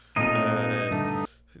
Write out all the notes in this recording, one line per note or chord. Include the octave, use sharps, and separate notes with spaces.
A#2 A3 C4 D#4 F4 D#5
G2 D3 A3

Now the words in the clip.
Euh,